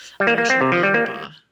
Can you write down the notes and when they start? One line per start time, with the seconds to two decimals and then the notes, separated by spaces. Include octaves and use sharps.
0.20 G3
0.27 A#3
0.38 A#3
0.50 C4
0.61 C3
0.72 F3
0.83 G3
0.94 A#3